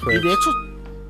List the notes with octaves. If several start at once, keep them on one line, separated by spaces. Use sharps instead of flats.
D6
B6
G6
D#6